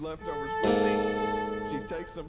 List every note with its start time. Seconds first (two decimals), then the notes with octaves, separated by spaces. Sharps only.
0.22 A4
0.64 G#2 A#3